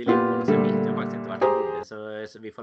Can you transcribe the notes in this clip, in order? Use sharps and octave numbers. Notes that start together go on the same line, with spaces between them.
A#2 B3 F4 G4
A#2 D3 G3 A3
G4 G#4 C5 A#5